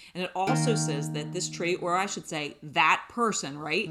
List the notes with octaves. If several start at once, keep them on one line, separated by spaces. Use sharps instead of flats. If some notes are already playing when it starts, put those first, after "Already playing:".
D#3 A#3 A#4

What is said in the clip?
And it also says that this tree, or I should say, that person, right?